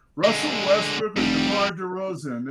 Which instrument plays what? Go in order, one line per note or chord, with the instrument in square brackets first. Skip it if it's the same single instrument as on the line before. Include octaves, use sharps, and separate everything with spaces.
[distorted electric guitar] D3 G#3
[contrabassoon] F1 [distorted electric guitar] F2 G3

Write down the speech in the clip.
Russell Westbrook or DeMar DeRozan.